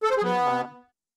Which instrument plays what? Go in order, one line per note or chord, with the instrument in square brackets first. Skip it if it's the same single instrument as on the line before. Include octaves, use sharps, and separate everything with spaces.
[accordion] A4
C5
G#4
B3